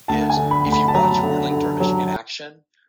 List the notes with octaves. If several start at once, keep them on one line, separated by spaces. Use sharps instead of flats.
D2 A5
G#5
D3
B5
D2
B5
A5
F#3 A#5
D3
D3
F#3